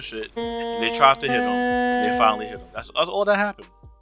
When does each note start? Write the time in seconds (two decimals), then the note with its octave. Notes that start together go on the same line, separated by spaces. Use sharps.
0.37 A#3
1.29 B3